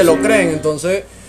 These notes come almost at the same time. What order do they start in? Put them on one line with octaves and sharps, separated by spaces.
G4 C#4 D#5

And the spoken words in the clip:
eso. lo creen, entonces,